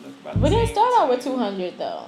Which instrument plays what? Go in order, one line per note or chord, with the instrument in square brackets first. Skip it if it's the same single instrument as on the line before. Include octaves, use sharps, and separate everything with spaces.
[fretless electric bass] A#1 G#2 E3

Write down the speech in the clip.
About. We didn't start out with two hundred though.